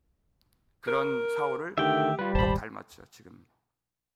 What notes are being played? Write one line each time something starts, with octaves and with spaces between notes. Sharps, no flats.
A#4
D3 D#3 A3 G4 E5 G5
G3 F4 B4
D#1 G#1 C5 A5 B5